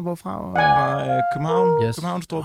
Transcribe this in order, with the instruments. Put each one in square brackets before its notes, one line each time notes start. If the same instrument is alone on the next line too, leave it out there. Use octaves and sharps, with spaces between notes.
[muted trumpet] D5 [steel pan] F#5 G#5
[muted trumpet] F5
A#4